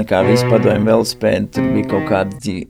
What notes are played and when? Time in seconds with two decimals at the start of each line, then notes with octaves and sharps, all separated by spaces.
0.19 B2
1.55 C3
1.89 D#3